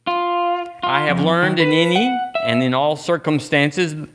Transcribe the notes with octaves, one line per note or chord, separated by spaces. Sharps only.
F4
F4
F2
D#3
B4
F#5
E5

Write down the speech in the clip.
I have learned in any and in all circumstances